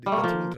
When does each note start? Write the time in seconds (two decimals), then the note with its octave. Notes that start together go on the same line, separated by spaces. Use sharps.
0.06 G3
0.12 A3
0.18 A#3
0.24 F3